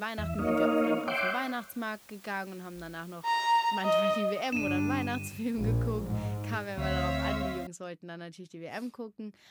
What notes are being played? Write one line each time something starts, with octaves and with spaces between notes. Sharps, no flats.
E2 E5
A#3 D#4 C#5 D#5 F5
C#5 E5 F#5 G5 C6 D6
A#5
D#5
G1 G3 D4 D#7 E7
A#1
G#2
D2 C4 C#5 E5 F5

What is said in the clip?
Weihnachten sind wir oft dann auf den Weihnachtsmarkt gegangen und haben danach noch manchmal die WM oder einen Weihnachtsfilm geguckt. Kam ja immer darauf an, die Jungs wollten dann natürlich die WM gucken.